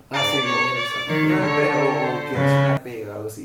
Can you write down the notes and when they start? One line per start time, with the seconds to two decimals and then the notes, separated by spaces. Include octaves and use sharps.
0.14 D5
0.45 C#5
0.78 D5
1.09 D#3 C#5
1.41 D3 C#5
1.72 C#5
2.04 C5
2.36 C#3 B4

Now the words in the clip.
Ah, O- sí, qué o- mierda. esa. No, espera, o, o que recibe una pega o algo así.